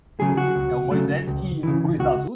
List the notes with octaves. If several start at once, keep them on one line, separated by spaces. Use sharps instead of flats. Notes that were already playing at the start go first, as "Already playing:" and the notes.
C#3 F#3 A3 G#4
F#4
C#2
C#3 F#3 A3
C#2
C#3 E3
C#2 F#4